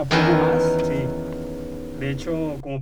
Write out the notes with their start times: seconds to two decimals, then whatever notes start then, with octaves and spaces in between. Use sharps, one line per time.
0.11 E2 D#3 E3 C#4 A#4 B4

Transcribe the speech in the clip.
¿Hubo más? Sí. De hecho, como